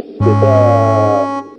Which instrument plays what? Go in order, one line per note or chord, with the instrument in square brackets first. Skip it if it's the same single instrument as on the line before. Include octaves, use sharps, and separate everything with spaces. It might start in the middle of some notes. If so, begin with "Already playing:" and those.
[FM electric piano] G#2 [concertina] C#4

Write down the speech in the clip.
que está